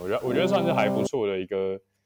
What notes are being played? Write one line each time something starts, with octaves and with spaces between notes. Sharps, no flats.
C3 G3 F4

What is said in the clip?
我觉得我觉得算是还不错的一个。